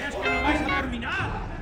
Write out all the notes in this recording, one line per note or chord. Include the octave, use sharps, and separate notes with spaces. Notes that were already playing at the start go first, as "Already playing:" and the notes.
G#4 C5 F5
D4 D#4 G5 B5
F#4 G#4 C#5